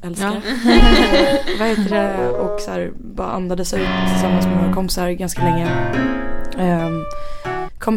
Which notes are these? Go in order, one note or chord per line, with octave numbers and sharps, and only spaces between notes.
G#4 A#4
C#5
E4
C#2
B2
G#3
F#2 F4
C3 A5
A2 C3 D#4 F4
A#3 C4 C#4 E4 G#4
D5
E3 F#4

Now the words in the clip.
älskar. eh, vad heter det? Och så här, bara andades ut tillsammans med några kompisar ganska länge. Ehm, kom